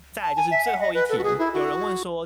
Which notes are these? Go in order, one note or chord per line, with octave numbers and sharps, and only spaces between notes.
A5
G#5
E5
F#5
D#5
B4
A4
F#4
G#4
E4
F#4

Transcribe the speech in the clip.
再来就是最后一题，有人问说。